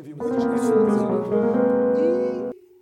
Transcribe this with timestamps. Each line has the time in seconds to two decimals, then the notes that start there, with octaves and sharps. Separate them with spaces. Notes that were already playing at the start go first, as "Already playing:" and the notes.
0.20 B3 A#4
0.31 C4
0.37 A#3
0.42 B3
0.53 B3
0.64 A#3 A4
0.75 G#3
0.86 G#3 G4
0.99 G#3
1.09 F#3 G#4
1.32 G#3 A#4
1.43 A#3
1.54 C4 B4